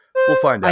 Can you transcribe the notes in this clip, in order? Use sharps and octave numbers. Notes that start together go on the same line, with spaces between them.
C5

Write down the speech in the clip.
We'll find out.